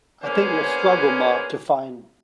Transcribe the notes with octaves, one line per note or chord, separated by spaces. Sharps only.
A#3 B3 C#4 D4 G#4 C5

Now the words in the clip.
I think your struggle, Mark, to find